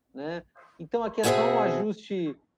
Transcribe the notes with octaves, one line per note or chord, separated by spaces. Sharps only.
B2 C4 G#4 E5 F#5 G#5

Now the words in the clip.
né? Então aqui é só um ajuste